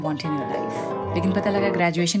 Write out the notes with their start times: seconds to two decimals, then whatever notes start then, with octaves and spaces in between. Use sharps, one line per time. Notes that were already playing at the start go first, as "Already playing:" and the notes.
0.24 G2 C#4
0.41 D#3 F#3
0.58 A2
0.75 E3 G3
0.91 G2 C4
1.07 E3 G3
1.24 A2
1.40 E3 G3
1.57 A#2 A#3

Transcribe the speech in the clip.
want in your life लेकिन पता लगा ग्रेजुएशन